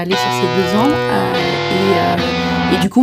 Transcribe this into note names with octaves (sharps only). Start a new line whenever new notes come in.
F#4 B4
B3 F4
F2 B3